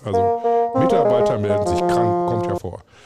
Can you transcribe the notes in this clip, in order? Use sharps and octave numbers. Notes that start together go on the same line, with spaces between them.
A#3
A#3
C4
A#3
G#3
G#3
G#3
F3
F3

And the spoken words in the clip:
Also Mitarbeiter melden sich krank, kommt ja vor.